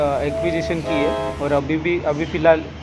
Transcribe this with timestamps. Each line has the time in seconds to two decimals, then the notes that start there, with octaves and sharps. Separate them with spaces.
0.24 A3
0.84 D#4 G#4 C5 D#5 E5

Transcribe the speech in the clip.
एक्विजिशन की है और अभी भी अभी फ़िलहाल